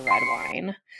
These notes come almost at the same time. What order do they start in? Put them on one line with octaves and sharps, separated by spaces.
C7 C6 C#7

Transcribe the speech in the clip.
red wine?